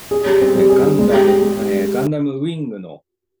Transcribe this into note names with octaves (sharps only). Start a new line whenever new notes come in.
G#4
G3
C4
G3
G#4
G#4
G#3
G4
G4
G#3